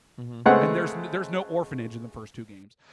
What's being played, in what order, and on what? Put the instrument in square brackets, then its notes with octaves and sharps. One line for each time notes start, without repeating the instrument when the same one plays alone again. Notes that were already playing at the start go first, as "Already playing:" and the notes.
[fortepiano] C#3 G#3 A3 C4 B4 F#5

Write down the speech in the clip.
Mhm. And there's there's no orphanage in the first two games.